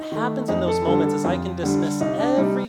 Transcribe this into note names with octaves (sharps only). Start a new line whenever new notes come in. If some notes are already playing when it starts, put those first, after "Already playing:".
Already playing: D#4
D#3 A3
F2 D#4
A4
D3 G3 A4
A4
F2 F4
D3 G3
C2 D#4
D4
C3 G3 D#4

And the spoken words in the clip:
happens in those moments is I can dismiss every